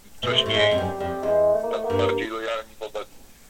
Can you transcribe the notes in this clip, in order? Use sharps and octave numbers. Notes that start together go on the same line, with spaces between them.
B2
C3 A3
A2
G#2 G#3
F2
F#2 G3
F2 G3
E2 G#3
A3
A#3
A3
A#3
G2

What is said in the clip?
wcześniej tacy bardziej lojalni wobec